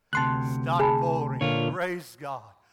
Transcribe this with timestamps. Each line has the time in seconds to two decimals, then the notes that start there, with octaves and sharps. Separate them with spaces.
0.13 D2 C3 A5 C6 F#6
0.80 G#4 G#5 A5 B5
1.41 A#2 D3 F4 C#5